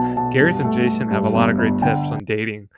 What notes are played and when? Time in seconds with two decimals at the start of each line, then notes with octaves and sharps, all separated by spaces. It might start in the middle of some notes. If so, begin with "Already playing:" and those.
Already playing: B1 B2 A5
0.16 B2 A5
0.40 G2
0.64 A3
0.87 A3
1.11 G2
1.35 G1
1.58 G1
1.82 D3 G5